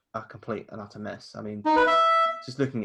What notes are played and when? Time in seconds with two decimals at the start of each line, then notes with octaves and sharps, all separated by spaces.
1.66 D#4
1.76 B4
1.87 E5